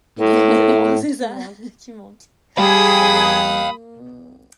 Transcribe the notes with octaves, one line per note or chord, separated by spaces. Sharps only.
A2
G3 G#4 F5 G5 B5 D#6